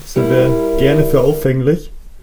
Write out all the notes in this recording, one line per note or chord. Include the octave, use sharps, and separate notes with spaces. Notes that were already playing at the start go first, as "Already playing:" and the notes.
G3 E4 A#4